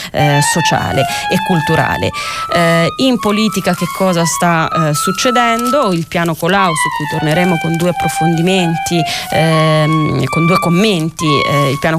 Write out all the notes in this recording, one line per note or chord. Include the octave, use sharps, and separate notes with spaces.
G5
A5
A#5
A5
F#5
F5
G#5
G#5
A5
G#5
A5
D6
E6
E6
D#6
C#6
D6
E6
F6
C6
C#6
C6
B5
C#6
D6
E6
D#6
E6
F6
E6
C#6
C6
B5
A#5
A5
F#5
F#5
G5
G#5
G5
G5
F#5
F#5
G#5
G5
F5
F#5
G5
C#6
D6
C6
C#6